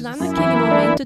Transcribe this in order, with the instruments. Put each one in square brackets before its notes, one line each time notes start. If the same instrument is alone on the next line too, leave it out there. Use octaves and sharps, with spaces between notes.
[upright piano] F#2 [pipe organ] E4
[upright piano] E3
A#3
D4